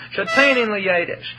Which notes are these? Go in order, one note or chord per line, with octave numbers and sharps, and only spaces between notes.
E5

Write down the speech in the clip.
liyadish,